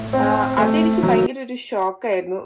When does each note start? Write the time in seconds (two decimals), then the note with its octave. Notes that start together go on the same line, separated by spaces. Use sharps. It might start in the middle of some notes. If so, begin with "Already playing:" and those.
Already playing: A2
0.13 C4
0.58 A3
1.03 F#3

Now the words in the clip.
അതെനിക്ക് ഭയങ്കര ഒരു ഷോക്കായിരുന്നു.